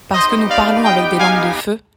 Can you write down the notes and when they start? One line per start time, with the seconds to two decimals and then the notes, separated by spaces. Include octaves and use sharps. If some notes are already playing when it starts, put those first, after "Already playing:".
0.14 B3 D#4 G4 C5 D#5
0.49 D5 F5
0.84 D#5 G5
1.19 F5 G#5